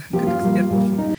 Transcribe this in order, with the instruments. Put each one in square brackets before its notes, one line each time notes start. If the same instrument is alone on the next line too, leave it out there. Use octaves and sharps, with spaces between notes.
[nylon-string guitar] C3 F3 A#3 G4
F4
A#2 G3 A#3
A#2 G3 A#3
D#4